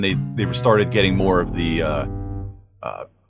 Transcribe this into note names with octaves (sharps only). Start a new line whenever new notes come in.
C#3 G3
B2
D#1 G#1
G2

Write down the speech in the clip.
they they started getting more of the uh, uh,